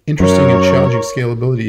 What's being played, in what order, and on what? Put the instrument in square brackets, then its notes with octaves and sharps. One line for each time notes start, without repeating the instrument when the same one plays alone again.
[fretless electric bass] F#2 [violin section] A#4 C#5